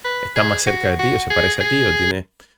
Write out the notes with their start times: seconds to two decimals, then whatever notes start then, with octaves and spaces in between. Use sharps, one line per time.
0.05 B4
0.36 G#4
0.67 F#4
0.99 F#4
1.30 G#4
1.61 G#4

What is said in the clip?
está más cerca de ti, o se parece a ti, o tiene